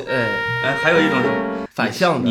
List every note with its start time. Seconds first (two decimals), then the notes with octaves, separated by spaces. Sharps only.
0.08 A#4
0.95 G3 A#3
1.23 A3 C#4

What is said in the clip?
哎，哎，还有一种是反向的。